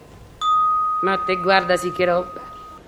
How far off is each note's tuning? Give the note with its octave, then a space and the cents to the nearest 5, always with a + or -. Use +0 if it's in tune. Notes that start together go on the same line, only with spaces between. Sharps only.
D#6 +5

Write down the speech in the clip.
Ma te guarda sì che roba.